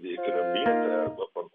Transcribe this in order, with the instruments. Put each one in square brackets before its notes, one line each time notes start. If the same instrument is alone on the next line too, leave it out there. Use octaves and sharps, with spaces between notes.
[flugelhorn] F4 [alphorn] C5
[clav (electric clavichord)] A#3 [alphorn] D#4